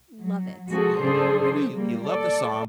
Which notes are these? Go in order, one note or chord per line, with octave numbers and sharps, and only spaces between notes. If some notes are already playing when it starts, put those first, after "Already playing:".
F#3
F3 G#3 C4 F#4 G#4 A4
C#3 F#3 D4 G#4 A4 C5
G3 A#3
A4 D5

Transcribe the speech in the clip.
love it. We all do. I know you, you love the song,